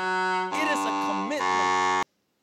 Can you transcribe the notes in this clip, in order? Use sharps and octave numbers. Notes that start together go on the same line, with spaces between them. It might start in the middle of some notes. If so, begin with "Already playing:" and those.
Already playing: F#3
G2
F#2